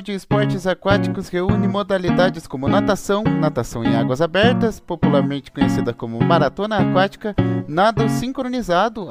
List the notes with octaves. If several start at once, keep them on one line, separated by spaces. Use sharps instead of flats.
C#3 G#3 C#4
A#2 F#3 C#4
A#2 F#3 A#3
D#3 A#3 C#4
A#2 G#3 C#4
D#3 F#3 C#4
C#3 G#3 C#4
A#2 F#3 A#3
C#3 F#3 A#3 C#4
A#2 F#3 A#3 C#4
C#3 F#3 C#4
C#3 G#3 C#4
A#2 F#3 C#4
C#3 A#3 C#4